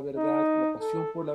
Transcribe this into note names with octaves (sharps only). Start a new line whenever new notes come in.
D#4
A4